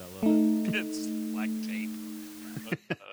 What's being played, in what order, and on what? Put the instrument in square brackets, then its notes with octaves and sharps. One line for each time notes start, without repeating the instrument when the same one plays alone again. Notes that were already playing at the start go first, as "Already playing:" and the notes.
[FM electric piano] A3 D#4